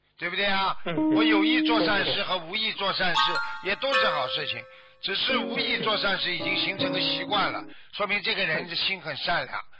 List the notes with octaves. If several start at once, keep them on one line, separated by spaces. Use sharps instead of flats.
D#4
A5 A#5 C#6 D#6 G6 A#6
F6
C5 C#6 E6 G6 A6 D#7
A#3 C#4 C5
C#5
C#3 D#4 E4 D5 G#5
D#3 E3 C#4 D#4 C5
D#4 G#4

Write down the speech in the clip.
对不对啊？嗯嗯我有意做善事和无意做善事也都是好事情，只是无意做善事已经形成个习惯了，说明这个人的心很善良。